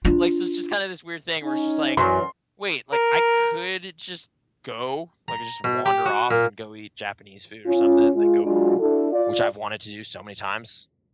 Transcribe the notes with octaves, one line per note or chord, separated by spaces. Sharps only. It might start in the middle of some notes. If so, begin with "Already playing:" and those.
D4 F4
C#4 D#4
F#2 E3 F#3 C6
A#4
A#5
B2
G4
F#4
A#2
C#4 F4
G#3 F4
F#3 G#3 D4 F4 F#4
D4 E4 F#4 A4
F4 D5